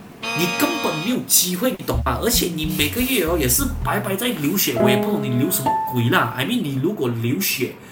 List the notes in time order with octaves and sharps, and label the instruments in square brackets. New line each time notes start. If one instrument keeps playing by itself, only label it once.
[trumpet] A#3 [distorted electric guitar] C#4 [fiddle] D#6
[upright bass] D2
F3
F#3
F#2
G#3
C2
D#1
B2
[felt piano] G#3 E5
A5